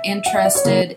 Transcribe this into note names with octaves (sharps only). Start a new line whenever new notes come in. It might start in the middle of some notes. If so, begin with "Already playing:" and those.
Already playing: E5
F#5
E5
D5
C#5
C#3 E3 A#3